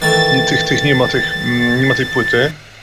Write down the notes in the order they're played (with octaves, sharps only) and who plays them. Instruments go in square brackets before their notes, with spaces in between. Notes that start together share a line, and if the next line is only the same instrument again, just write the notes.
[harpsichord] D#3 E3 A3 [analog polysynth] A6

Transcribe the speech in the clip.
nie, tych, tych nie ma tych, mm, nie ma tej płyty,